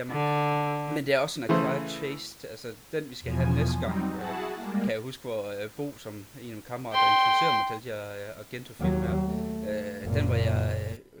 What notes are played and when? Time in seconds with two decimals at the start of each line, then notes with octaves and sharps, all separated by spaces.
0.11 D3
1.49 C#3 E3 A3 C5
3.21 E2 B2 F3 G#5
3.76 F#3 G3 C4 D#4
4.13 E4 F#4 G#4 F#5 A5
4.55 G3 G#3 A#3
6.93 G5 C6
8.80 D#2 F#3
9.27 A3
10.02 F#1 A#2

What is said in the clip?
af mig, men det er også en acquired taste. Altså, den vi skal have næste gang, øh, kan jeg huske, hvor øh, Bo, som en af mine kammerater, der introducerede mig til de her øh, Argento-film her, øh, den var jeg øh,